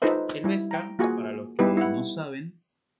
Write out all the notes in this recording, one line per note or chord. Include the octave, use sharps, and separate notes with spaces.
D#4 F4 A4 B4 C5 E5
G3 E4
G5 A#5
A#3 F4 F#4 G#4 F#5 G#5
G3 B3 D#4 E4 G4 B4
E4 F#5